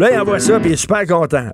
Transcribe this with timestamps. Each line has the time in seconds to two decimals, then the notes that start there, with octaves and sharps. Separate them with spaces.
0.10 C3
0.27 B2
0.45 A2